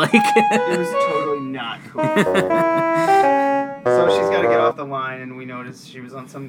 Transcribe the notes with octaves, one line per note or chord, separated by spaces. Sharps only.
G#5
B4
C#5
D#4
F#2
E4
G4
C#4
B2
G2
A#2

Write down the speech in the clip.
Like It was totally not cool. so she's got to get off the line, and we noticed she was on some